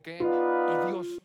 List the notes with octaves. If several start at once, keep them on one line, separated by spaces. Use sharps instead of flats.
B3 D#4 F4 B4 D5 F5